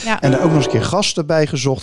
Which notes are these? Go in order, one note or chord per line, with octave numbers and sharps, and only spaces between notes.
A1 D3 D#3 C4 F#4 D5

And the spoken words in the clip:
Ja. En daar ook nog eens een keer gasten bij gezocht.